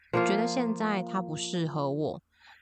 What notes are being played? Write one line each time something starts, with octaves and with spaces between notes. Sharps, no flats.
F3 A#3 F4